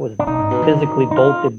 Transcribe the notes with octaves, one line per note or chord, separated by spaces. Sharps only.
D4
B2 D#4
G#2
B2
D#3
D3
D#4
F4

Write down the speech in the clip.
was physically bolted